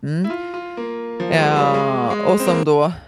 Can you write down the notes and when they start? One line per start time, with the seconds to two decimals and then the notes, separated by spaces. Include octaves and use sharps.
0.24 E4
0.30 F4
0.54 F4
0.77 A#3
1.20 F3
1.38 G#3
1.56 G3
1.74 G#3
2.10 G#3
2.40 C4
2.47 A#3